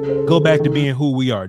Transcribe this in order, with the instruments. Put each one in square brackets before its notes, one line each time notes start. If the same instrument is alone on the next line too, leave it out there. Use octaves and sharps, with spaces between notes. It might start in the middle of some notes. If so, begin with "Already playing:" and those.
Already playing: [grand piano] C#3 A4
C5
A4
A4
D#3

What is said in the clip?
go back to being who we are.